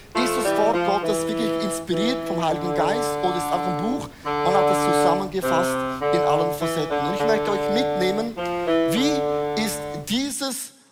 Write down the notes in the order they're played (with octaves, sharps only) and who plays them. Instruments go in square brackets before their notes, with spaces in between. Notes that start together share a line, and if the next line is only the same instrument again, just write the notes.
[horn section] F3 A3
E3 G3
F3
E3
E3
D3
D3
C3
D3
E3
D3
D3
F3
E3
D3